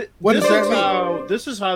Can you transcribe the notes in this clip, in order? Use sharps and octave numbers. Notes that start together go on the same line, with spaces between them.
G2 C5 D5